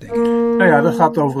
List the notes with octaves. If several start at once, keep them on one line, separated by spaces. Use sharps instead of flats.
A#3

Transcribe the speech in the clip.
denk ik. Nou ja, dat gaat over